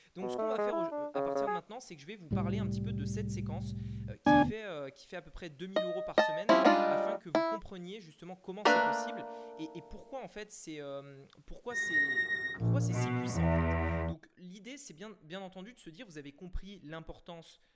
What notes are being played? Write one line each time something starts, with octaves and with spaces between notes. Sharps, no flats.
B2
A3
G#3
E4
D4
C#3
C#3
G#4
C2 A2 G3
E1 D2 B3 D4 G#5
D#5
D#5 A5
F3 G3 C4 C#4 E4
G3 G#3 D4 D#4 F4
E4
A3 A#3 D4 A#4 B4
A#6
A#1
B2
E2